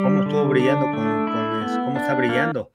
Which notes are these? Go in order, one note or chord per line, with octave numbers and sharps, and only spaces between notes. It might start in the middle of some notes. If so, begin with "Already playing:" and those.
Already playing: G3
D3
D4
A3
E4
B3
D4
A#3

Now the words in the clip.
Cómo estuvo brillando con, con cómo está brillando.